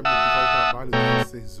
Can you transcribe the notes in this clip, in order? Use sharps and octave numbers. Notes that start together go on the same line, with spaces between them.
E5 F#5 A5 D#6 E6
B2 A3 C#5 G5 A#5